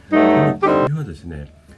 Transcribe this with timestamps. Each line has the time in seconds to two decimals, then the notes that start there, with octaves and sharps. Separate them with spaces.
0.10 G2 F#3 A3 D#4
0.63 D3 G3 C4 D#4 G4